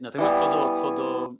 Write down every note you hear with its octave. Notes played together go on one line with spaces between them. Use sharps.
E3 G3 B3